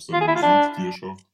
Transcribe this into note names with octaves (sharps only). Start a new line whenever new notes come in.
F4
G#4
E4
F4
D4